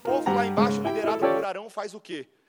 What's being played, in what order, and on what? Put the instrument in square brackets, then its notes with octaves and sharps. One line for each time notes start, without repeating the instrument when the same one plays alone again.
[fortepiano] D#4 F4 A#4
G2 G4 F#5 A#5
G#2 C#3
E4 G4 G5
E4 A4
C#4 F4 G4 A4 C#5 D5